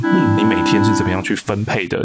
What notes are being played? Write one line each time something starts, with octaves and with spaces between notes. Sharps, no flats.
G3 C4 D4 E4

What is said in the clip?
嗯，你每天是怎么样去分配的？